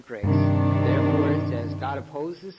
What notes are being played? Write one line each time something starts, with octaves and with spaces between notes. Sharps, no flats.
G2 C3 D#3 D4